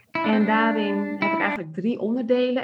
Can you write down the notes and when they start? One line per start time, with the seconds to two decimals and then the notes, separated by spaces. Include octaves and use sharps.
0.15 E4
0.24 D4
0.33 C4
0.40 D4
1.22 E4
1.40 D4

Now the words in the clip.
En daarin heb ik eigenlijk drie onderdelen.